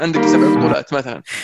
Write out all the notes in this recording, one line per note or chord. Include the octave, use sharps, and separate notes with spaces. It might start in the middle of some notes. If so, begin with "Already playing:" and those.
D#3 G3 A#3
B2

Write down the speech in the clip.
عندك سبع بطولات مثلا